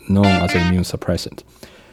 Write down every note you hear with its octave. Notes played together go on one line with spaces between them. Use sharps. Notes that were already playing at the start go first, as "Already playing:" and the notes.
D4 F5
D4
D#4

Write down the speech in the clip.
known as an immune suppressant.